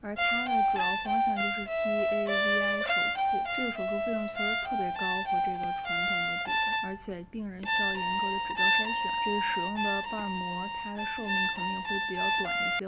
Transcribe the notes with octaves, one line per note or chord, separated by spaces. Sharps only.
F5
G5
A5
G5
F5
E5
D5
F5
G5
F5
E5
F5
G5
A5
G5
G5
F5
A5
A5
A#5
A5
A#5
A5
A#5
A5
A5
A#5
A5
A5
F5